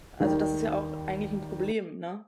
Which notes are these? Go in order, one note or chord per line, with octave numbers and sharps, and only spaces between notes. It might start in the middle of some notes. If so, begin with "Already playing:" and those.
D#2 D#3 G3